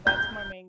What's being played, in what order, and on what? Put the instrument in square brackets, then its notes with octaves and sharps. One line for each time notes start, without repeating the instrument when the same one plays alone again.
[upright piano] G6